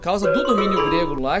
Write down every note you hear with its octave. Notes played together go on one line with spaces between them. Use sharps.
F#4 B4 C#5
C6 D#6
F4 G#4 D#5 C6 E6
D4 E4 G#4 A4 B5 C6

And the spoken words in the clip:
causa do domínio grego lá